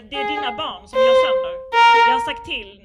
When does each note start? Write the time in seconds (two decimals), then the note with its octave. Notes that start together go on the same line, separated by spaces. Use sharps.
0.15 G#4
0.95 C5
1.74 A#4